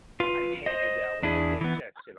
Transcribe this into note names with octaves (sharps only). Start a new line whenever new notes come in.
F4 B4
C5 D#5
E2 D4 E4 G#4
E3 B3